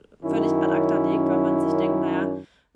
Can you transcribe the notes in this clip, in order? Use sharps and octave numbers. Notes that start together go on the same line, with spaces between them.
F#2 D#3 C#4 E4